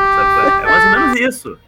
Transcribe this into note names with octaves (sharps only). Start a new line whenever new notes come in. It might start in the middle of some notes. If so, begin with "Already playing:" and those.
Already playing: G4
A4
G4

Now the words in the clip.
Sabe qual é? É mais ou menos isso.